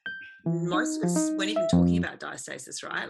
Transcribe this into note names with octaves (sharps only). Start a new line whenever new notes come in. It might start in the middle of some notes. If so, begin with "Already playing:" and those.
G6
E3
D#4
F3
D#4
E5
F2